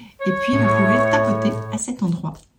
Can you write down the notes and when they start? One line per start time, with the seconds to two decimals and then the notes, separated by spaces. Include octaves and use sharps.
0.22 C#5
0.53 A2